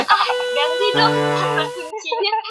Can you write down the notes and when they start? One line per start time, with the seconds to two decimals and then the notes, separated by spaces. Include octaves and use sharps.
0.26 B4
0.94 D3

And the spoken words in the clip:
Ah, ganti dong kata kuncinya